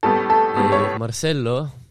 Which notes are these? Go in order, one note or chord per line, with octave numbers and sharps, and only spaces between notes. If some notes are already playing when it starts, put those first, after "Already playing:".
A2 G3 B3 A4
A4
A2 G3 B3
C#5